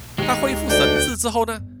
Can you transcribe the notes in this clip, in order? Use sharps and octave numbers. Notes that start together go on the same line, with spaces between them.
D#2 G#3 D#4
D2 D4 G5